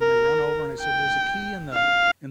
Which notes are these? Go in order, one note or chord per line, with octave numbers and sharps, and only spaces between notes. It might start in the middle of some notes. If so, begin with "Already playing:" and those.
Already playing: A#4
G5
F5